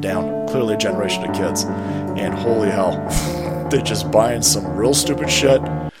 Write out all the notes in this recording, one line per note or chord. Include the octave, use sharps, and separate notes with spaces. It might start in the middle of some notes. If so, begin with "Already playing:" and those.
Already playing: D3
A3
A3
A3
A3
F#3
F#3
G2
A3
G2
D3
F#3
G2
A3
G2
D3
D#2
F3
D#2
D#2
D#2
D3
D#2
D3
D#2
D3
F3
D#2
D3
D#2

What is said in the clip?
down. Clearly, a generation of kids, and holy hell, they're just buying some real stupid shit,